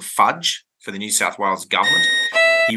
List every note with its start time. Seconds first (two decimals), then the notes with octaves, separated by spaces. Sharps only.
1.84 A#6
2.34 E5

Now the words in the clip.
fudge for the New South Wales government. He